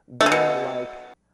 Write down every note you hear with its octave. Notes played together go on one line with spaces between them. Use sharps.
A3
C#3
B2